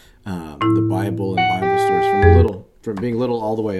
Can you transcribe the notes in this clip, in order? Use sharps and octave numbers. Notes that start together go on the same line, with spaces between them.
A2 E4
F#5
G4
F2 G#4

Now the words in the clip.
um, the Bible and Bible stories from a little, from being little all the way